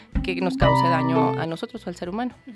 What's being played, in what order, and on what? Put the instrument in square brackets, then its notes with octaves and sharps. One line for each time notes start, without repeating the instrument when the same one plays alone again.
[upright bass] C4
[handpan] C3 [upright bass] C4 [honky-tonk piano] D5 F#7 [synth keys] A#5 B5
[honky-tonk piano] A4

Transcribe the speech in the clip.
que nos cause daño a nosotros o al ser humano.